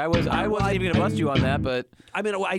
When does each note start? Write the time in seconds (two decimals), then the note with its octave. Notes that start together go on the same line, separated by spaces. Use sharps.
0.13 D#1 C2 F#2 D3
0.32 A1
0.60 A#1
0.93 G#2 D3 A3
1.35 D#2 G#2 B2 D#3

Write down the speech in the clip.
I was. I wasn't I- even going I- to bust you on that, but I mean, I,